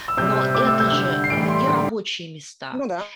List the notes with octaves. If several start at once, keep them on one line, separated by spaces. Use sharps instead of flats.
E6
C3 G3 G6
C3 A3 D6
E6
G6
D3 G3
C7
A2 E3 G3 D7
C6
D3 G3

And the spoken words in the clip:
Но это же э, и рабочие места, ну, да.